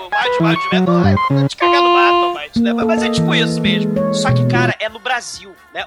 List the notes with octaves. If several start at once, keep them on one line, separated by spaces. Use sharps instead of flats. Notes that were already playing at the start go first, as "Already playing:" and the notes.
G#5
B4
E3
C#6
F#3
F3
G2
C6
C#3
F4
A#3
A4
D#5
E3
G#3
C#5
B2
F4